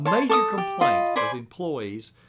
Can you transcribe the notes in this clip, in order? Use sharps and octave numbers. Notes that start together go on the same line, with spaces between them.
C#5 A5 C6
A4 D6 D#6
G4
F4 D#5 B5
C5 D5 G#5 B5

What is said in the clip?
major complaint of employees